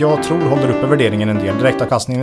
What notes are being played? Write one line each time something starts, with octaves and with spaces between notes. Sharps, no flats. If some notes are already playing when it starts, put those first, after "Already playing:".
Already playing: E3 F4
G4
F2
G4
E3 G4
D4
E3
D4
E3
E3
E3 D4
C#4
E3
G4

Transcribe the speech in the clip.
jag tror håller uppe värderingen en del. Direktavkastningen